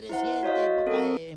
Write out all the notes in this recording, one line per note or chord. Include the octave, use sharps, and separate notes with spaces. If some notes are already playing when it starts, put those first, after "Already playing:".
E4 C5 F#5
F#4 C#5 D#5 F5
C4 A4 A#4